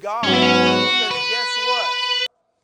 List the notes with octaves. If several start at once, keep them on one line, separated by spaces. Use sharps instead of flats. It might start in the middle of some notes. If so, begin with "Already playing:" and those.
G#2 F#3 B3 C#4
E4
C#4
F#4
B4